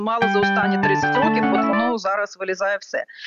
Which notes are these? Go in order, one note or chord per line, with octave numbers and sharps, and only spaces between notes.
G3 G5
G3 G5
G3 F#5
D3 A5
D3 G5
B5
A3 A5
C#4 F#5
F#5
E5
E4
D5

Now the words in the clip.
мало за останні 30 років. От воно зараз вилізає все.